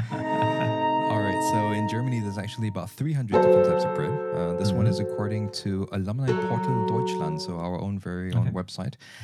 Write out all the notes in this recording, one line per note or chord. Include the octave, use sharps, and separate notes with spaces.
C3 A3 D#4 A#5
F#3 A4 C5
F#3 A4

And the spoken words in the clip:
All right. So in Germany, there's actually about 300 different types of bread. Uh, this one is according to Alumni Portal Deutschland, so our own very own website.